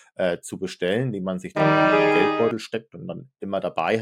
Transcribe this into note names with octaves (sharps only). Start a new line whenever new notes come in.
D#3 G3 D#4
G#4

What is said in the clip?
äh, zu bestellen, die man sich dann in den Geldbeutel steckt und dann immer dabei